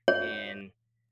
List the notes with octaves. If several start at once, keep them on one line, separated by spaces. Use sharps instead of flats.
C#5